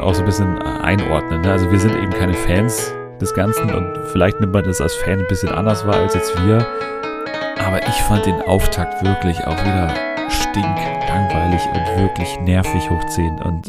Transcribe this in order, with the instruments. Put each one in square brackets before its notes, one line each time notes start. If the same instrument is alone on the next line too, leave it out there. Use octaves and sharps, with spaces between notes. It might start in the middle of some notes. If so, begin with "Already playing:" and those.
Already playing: [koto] C#3
[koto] A2 [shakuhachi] D#4
[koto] B2 [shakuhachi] E4
[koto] A2
A2
B2
A2
B2
A2
[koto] B2 [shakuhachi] G#4
[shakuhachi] A4
A4
[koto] E3
[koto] D#3 [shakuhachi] A4 B4
[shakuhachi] B4
[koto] E3 [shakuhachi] A4
[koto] F#3
A3
C#4
B3
C#4
C#4
D#4
[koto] C#4 [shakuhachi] D#5
[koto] D#4
C#4
[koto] C#4 [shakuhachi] E5
[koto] B3 C#4 [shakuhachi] G#5
[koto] A3 [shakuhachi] A5
[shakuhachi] E5
[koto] G#3
[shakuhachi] F#5
[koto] B3 [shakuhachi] F#5
[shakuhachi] F#5
[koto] D#4
C#4
[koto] D#4 [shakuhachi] F#5
[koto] B3
[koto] C#4 [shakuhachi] E5
[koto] D#4
[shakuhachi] G#5
[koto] B3
[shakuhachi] A5
[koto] E3 [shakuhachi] G#5
[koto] B2
C#3
B2
C#3
D#3
C#3
B2
A2
B2
C#3
[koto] D#3 [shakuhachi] A5